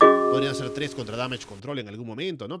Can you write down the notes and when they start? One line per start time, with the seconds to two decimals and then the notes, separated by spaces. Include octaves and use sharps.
0.01 C#4 F#4 G#4 D#5 D6